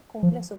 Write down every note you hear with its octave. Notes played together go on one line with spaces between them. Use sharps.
F3